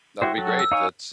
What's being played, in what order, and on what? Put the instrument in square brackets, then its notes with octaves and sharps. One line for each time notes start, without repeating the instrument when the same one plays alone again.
[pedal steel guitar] E4 F#4 C5 [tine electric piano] G5
[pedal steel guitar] F#3 F#4 A4
[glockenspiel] E6
[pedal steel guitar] D#4 C#5 G#5 [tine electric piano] F5